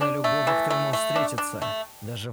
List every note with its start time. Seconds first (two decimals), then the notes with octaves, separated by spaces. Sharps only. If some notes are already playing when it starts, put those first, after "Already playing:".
0.01 D4
0.24 A3
0.47 E3
0.70 A3
0.93 A3
1.16 D4
1.38 D4
1.62 A3